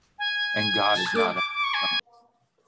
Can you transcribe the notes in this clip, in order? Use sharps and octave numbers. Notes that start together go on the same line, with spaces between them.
G#5
A5
G#6
D6
D6
D6
C#6
G#5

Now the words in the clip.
and God is Sure. not on the throne.